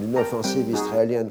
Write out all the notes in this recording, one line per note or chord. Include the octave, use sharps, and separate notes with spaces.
A#4 G5 A5 A#5
G3 C4 G5
D#4 F#4 G#4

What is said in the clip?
d'une offensive israélienne